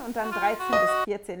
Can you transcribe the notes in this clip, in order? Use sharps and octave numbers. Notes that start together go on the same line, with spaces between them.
F#4
F4
F#4
D#5
F#4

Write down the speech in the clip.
und dann 13 bis 14.